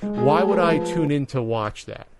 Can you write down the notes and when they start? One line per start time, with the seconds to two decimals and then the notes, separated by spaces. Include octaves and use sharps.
0.02 G#3
0.18 G#4
0.34 A3
0.51 B4
0.68 F3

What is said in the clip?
Why would I tune in to watch that?